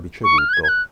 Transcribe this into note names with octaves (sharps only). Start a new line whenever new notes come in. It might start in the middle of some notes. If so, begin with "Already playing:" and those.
C#6
F6
F#6
G#6
G#6
F#6